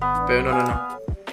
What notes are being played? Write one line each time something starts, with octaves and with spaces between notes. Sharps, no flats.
B3
B3 F5 G#5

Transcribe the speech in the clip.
Pero no, no, no.